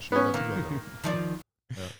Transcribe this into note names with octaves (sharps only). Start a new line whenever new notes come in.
B3 C#4
D#3 A#3
D#3 F3 D5